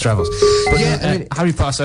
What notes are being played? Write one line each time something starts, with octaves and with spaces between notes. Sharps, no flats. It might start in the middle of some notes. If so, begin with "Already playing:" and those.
G#4
G#4
F#5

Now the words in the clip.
Travels. But yeah, uh, I mean, Harry Potter.